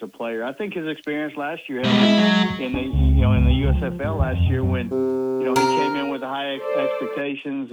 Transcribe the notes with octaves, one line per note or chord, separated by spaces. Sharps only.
B2 G3 G#3
E4
F#3
C#4
C#2
G#2
C#2
C3
C#2
F3
G2
D#2
F2
B2
F#2
C3
A#4
A4 C5 D5